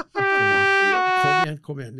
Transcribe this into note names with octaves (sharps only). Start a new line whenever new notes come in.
G4
F#4